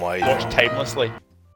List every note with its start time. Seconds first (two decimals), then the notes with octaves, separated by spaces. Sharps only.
0.22 A#1 A2 F3 A#3 G5
0.66 D#5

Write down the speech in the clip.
why he's watch wrong. timelessly.